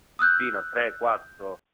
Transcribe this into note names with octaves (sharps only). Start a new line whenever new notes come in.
D#6 E6 F#6 G6